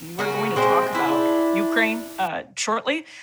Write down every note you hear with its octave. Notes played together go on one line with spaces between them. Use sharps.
C#3 A#3 F#4
G#3 C4 E5
D4 E4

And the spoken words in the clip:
And we're going to talk about Ukraine uh, shortly,